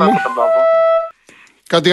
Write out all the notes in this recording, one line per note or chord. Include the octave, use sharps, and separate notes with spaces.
G5
F#6
C6
E5
E5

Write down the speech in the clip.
μου. Κάτι